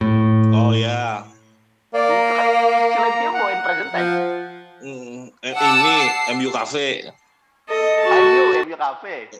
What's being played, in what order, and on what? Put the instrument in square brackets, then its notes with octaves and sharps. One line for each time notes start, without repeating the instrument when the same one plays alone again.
[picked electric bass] A2
[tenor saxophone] A#3 [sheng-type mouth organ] D5
[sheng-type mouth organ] A#5
A#5
F#5
[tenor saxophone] F3
[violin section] F#5 A5 D6 E6
C7
[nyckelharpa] A4 D#5
F#4 A5